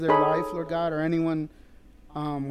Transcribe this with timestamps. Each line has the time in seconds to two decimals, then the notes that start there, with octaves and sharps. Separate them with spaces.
0.08 D#4 G#4 A4 C#5 B5